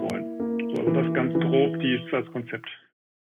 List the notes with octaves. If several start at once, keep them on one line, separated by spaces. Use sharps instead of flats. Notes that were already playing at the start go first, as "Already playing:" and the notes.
Already playing: A#3 E4
A#3
E3
E3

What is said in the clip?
wollen. So, also das ganz grob die, das Konzept.